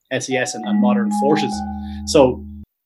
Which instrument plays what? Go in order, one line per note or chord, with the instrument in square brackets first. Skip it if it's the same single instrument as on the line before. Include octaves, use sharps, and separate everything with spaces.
[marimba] F#5
G#3
G#5
G5
D#2